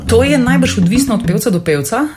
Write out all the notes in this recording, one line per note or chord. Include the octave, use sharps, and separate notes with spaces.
F2
E3
F3
F#2
D#3
C#4
A#3
E3